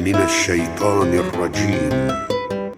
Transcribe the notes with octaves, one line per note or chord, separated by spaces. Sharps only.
E4
E2
E4
C3
F#3
F2
G#2
C3
C3
E5
B4
G3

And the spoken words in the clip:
من الشيطان الرجيم.